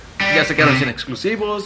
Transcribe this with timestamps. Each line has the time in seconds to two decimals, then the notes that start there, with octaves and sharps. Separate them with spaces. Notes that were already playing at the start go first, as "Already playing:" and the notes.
0.21 G3
0.60 C3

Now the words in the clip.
Ya se quedaron sin exclusivos.